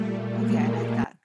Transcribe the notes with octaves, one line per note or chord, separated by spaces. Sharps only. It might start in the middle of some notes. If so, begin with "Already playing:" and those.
Already playing: A#2 G3 A3
G#3 A#3